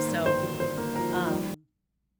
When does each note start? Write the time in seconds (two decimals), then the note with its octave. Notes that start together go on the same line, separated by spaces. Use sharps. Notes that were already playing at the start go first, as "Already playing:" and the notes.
Already playing: D#3 A#3 C5
0.08 G2
0.26 G1 C5
0.43 G1
0.60 G1 C5
0.78 A#3
0.95 F3 A#4
1.12 F3
1.30 G3